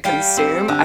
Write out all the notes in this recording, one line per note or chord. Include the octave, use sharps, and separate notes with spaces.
G3 F5 G5
C4
D3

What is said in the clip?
consume, I